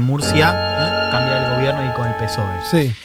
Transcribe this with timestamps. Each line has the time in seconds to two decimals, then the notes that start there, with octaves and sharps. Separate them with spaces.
0.22 F#1 A4 D#5 G#5 F6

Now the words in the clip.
Murcia, ¿eh? cambiar el gobierno y con el PSOE. Sí.